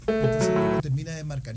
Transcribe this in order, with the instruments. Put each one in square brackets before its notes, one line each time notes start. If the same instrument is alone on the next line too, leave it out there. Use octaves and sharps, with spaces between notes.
[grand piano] A3
A3
F#3
A2